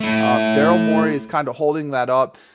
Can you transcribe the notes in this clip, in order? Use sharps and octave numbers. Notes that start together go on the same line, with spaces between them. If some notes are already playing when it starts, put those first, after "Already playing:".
A3 E4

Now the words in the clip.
Um, Daryl Morey is kind of holding that up.